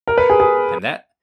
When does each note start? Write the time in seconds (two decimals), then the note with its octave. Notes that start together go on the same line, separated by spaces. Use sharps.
0.08 A#4
0.18 B4
0.30 G#4
0.40 G#4